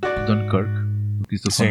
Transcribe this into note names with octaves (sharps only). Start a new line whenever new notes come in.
F#4 D5
G#2